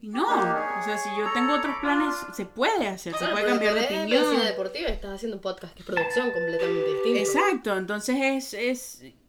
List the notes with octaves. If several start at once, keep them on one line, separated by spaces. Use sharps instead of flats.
G4
A#3 D4 D#4 G4
G#4 C#5
A4 C#5 A#5
B5 D6
D4 F4
D#5
B4
B4 A5
G4